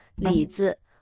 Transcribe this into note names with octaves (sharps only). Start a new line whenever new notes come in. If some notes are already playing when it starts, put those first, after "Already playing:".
E3
F#3
G#3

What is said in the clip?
李子。